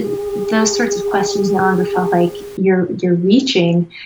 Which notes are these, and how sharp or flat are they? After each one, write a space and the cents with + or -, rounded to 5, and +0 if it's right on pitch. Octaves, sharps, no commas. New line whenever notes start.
G#4 -40